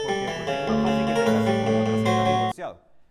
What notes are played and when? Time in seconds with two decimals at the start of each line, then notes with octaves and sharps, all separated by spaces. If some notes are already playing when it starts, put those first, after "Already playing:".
Already playing: A4
0.08 G3
0.28 E3
0.47 C#3
0.68 D2
0.87 C#3
1.07 C#3
1.16 A#4
1.26 A2 B4
1.47 G3
1.67 A2
1.86 A2
2.06 F#3 C5
2.26 F#3